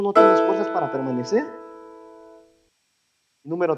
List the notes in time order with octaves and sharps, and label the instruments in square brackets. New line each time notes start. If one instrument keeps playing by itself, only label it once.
[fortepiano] E4 A4 B4 E5